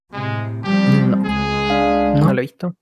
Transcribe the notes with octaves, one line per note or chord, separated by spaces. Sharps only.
A2 C3 G#3
F3 G3 C4 G4
C#2 G#3 G#4
D4 F5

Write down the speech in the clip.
No, no, la he visto.